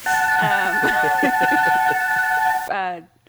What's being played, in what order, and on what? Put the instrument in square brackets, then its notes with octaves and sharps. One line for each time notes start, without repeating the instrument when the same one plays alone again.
[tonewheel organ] F#5 A5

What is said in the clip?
Um, uh,